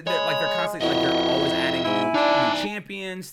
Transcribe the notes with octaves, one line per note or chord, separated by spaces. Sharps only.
G#3 C#5 B5
F2 B2 E4 D#5 E5
G#2 E4 G#5
D4 D#4 D5